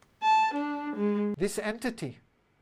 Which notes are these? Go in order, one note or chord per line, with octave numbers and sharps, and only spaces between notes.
A5
D4
G#3